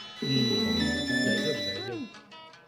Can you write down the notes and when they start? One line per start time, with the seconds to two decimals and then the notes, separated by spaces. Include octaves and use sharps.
0.21 A3 B6
0.36 A3
0.50 A3
0.65 E2
0.80 D3 A6
0.95 C#4
1.09 B2 A6
1.23 G#3
1.38 D4 B6
1.53 D4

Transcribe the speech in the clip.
うん。うん。大丈夫大丈夫、